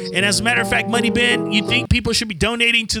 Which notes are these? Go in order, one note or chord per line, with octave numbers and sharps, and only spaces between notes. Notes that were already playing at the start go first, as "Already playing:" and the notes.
Already playing: F#3 A#4
A#2
G3
G#3 A#4
E3 G#4
A#2 G4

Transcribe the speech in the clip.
And as a matter of fact, Money Bin, you think people should be donating to